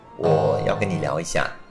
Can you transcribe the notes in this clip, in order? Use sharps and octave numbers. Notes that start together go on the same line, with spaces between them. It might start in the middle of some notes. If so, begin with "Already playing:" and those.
G#2 D#3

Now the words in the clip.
我要跟你聊一下，